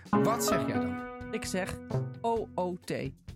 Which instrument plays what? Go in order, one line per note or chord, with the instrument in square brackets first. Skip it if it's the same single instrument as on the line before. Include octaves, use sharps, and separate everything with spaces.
[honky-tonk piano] A#2 C#3 [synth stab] G#3
[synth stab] D#5 E5
[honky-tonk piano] B3
[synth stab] A2 C3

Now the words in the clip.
wat zeg jij dan? Ik zeg OOT.